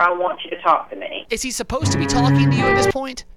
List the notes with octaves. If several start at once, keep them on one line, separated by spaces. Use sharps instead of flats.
G2 C#3
A#2 G4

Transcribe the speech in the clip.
I want you to talk to me. Is he supposed to be talking to you at this point?